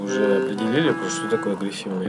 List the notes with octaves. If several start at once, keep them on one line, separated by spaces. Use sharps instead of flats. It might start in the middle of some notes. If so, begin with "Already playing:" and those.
C3
B3
E3